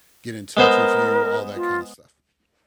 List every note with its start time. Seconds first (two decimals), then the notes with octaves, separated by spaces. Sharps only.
0.57 G#3 B3 A#4 C5
1.56 F4